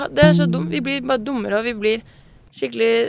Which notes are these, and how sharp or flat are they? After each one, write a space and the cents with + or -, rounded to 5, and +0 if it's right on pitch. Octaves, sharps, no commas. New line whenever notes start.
F3 -45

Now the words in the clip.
det er så dumt. Vi blir bare dummere, og vi blir skikkelig